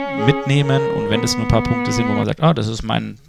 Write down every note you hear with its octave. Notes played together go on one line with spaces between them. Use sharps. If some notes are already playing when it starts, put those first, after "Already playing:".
Already playing: C#4
G#4
A#4
B3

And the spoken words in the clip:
mitnehmen. Und wenn das nur ein paar Punkte sind, wo man sagt, ah, das ist mein,